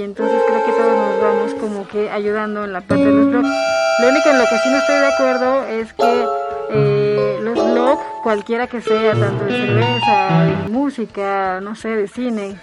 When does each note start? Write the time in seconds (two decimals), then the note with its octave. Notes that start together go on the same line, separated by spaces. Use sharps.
0.18 C#4 A4 A#4 C5
2.90 C#4
3.44 E5 G5 F6
5.99 G#4 A4 C#5 F5 E6 F6
6.75 C#3
7.18 C5
7.55 E4 F#4 G#4 C#5 D5 E5
7.87 A5
8.87 A4
9.12 A#2
9.25 C2
9.50 B3
9.68 A#2
9.82 A#5
10.03 G#5
10.29 E3
10.48 G2